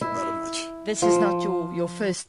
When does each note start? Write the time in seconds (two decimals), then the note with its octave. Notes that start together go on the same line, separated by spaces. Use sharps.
0.01 E4
1.02 F3